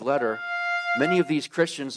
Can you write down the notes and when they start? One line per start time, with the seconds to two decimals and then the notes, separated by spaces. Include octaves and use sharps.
0.17 F5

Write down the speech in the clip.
letter Many of these Christians